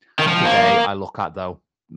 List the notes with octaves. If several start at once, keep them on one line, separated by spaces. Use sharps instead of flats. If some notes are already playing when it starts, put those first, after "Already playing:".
D#3
F3
A#3